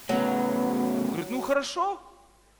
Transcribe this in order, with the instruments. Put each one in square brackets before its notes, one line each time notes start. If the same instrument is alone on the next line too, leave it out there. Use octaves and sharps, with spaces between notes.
[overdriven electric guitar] A2 C#3 [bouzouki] F#3 [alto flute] B3